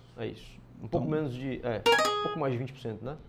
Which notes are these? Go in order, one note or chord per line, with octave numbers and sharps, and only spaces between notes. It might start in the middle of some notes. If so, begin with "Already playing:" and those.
A#4
G#5
D#5
G#4